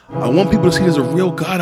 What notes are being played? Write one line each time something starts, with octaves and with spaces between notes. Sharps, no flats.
C#3 E3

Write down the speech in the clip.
I want people to see there's a real God